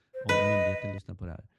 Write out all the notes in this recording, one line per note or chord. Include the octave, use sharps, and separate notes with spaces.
C5
B4 D#5